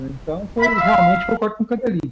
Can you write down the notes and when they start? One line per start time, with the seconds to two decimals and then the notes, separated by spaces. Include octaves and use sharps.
0.60 B5
0.65 E5
0.71 B5
0.76 E6
0.81 F5